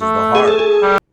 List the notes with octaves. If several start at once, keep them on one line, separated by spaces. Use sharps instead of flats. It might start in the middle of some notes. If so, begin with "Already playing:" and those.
Already playing: A3
G#4
A4
G#4
G3